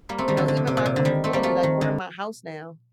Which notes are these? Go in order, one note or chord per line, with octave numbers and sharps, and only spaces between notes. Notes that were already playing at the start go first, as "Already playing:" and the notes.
G3 A#3
A3 C4
D#3 G3
D3 F3
D3
C3
C3
A#2
C3
D3
D#3 G3
A3 C4
G3 A#3
F3 A3
D#3
D3